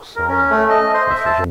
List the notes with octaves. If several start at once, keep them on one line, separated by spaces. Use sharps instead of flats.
A#4
C#4
A3
D#5
C5
E5
A5